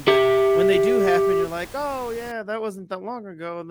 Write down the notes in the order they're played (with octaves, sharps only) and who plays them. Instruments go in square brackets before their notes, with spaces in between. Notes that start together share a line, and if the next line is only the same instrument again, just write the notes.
[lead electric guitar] G4 E5